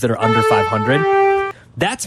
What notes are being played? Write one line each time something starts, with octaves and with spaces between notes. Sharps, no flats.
A4
G4